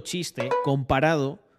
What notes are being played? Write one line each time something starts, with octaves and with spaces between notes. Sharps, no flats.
C#5
B4